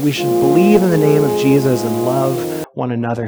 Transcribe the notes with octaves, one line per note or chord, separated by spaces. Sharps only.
A#2 F3 G#3 F4
F2 F3 G#3 G#4
G#2 G#3 F4
F2 D#3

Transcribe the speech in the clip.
we should believe in the name of Jesus and love one another.